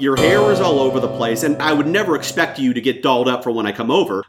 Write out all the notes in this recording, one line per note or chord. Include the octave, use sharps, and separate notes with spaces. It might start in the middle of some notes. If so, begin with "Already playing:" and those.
C2 A2 B3 F#4 C6 D6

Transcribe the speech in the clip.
Your hair was all over the place. And I would never expect you to get dolled up for when I come over.